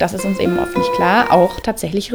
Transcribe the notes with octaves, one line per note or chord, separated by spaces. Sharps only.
C5
F4
B4
A#4